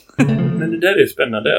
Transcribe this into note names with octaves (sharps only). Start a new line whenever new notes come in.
C#3
A3
F3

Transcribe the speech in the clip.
Men det där är spännande.